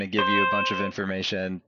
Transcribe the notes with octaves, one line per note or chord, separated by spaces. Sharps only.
C5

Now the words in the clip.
to give you a bunch of information